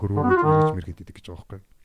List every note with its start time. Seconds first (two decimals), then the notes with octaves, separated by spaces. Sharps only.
0.16 D3
0.23 B3
0.30 F#4
0.36 F4
0.43 D#3